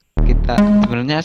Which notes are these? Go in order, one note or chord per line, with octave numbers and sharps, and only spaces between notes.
D#1
G#3